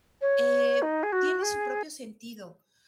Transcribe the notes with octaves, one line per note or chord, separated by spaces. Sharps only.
C#5
D#4
G#4
F#4
G#4